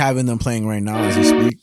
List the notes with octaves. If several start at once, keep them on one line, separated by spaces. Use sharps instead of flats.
A#3 D#4 F#4 D5